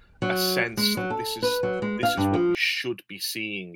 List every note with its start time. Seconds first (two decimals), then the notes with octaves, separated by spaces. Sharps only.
0.22 F#3
0.77 G#3
0.97 F#3
1.10 A4
1.42 B4
1.63 F#3
1.82 G#3
2.03 F5
2.17 G2
2.34 F3